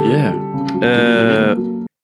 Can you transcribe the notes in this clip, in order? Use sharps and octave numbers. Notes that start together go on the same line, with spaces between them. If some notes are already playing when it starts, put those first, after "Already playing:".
Already playing: D3 G4 A4
G3
G3
C#3
F#3
F#3
F#3
A#3
F#3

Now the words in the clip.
Yeah. Euh,